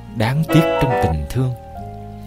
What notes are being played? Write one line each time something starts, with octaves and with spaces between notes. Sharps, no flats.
C#4 E4 B4 E5 F5
A#5
E3 G3 B3 F#5